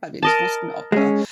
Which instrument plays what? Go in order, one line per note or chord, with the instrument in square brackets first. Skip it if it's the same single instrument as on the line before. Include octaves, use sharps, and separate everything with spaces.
[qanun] A#4 D#5 A5
[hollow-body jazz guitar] G#3 C#4